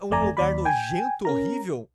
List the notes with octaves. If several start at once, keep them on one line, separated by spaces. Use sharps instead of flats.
G1 F2 A3 D5 G#5 A#5
D#2 D5 B5
G5 G#5
C#4 A#4 A#5